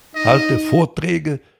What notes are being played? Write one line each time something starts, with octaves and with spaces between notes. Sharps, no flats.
D#4 D#5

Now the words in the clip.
halte Vorträge